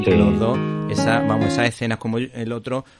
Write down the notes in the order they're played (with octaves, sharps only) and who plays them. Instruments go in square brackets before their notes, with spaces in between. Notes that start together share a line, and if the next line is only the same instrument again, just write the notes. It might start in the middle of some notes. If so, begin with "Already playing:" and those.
Already playing: [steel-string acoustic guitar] F#4
G#3
D#3
C#4
F4